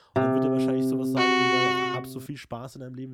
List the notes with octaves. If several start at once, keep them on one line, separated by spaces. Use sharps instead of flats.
C3
F#4